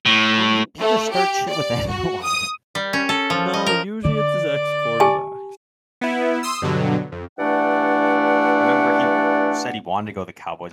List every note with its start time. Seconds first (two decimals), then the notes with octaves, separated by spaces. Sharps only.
0.06 A2
0.80 A3
1.14 G4
1.50 D5
1.89 F#4
2.23 D#6
2.75 G3
2.93 C#4
3.09 A4
3.30 F3
3.53 D#5
3.66 A#4
4.05 D3 D5
5.00 G4 G#5 A5
6.01 B3 E4
6.43 C6 D#6 E6
6.62 G2 B2 D3 F#3
7.12 F2
7.38 G2 E3 A3 D4 D5 F#5